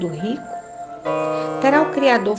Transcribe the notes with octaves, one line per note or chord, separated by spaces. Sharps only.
D#3 B4 C#5 D#5
D4 F#4
B3 B6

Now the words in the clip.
do rico? Terá o Criador